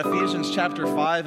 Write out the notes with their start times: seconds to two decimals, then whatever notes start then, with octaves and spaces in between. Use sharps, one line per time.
0.04 D3 G3 B3 E4 D#6
0.12 D6
0.20 D#6
0.83 D3 G3 B3 E4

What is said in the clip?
Ephesians chapter 5